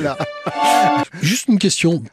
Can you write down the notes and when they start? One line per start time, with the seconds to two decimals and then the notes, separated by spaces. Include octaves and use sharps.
0.14 D5
0.52 D4 C#5 F5 F#5 A5